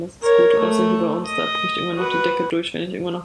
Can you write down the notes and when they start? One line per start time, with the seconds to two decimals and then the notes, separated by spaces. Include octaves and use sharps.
0.22 A#4 C#5
0.58 A3
1.26 D#5
1.95 F#4 B4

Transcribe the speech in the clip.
Das ist gut. Außer hier bei uns, da bricht irgendwann noch die Decke durch, wenn ich irgendwann noch